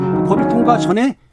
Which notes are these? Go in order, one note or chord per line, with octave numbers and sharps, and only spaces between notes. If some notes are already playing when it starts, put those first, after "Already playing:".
Already playing: C#3 F#3
D#3
C#4
D#3